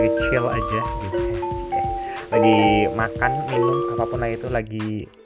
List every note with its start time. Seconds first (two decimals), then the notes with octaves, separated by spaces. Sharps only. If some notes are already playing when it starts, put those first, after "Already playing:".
Already playing: E4 A#4 D5
0.17 G6
0.22 F6
0.37 D6
0.52 C#6
0.62 D6
0.72 C#6
0.82 A#5
1.12 F4 C#5
1.42 A5
1.72 G5
2.32 E4 A#4 D5 A5
2.43 G5
2.53 A5
2.59 F5
2.62 G5
3.23 G5
3.52 F4 A#4 C#5 A5
3.63 C#6
3.73 D6